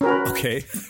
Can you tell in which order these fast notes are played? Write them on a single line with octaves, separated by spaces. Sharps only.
C#4 A#4 F#4 B4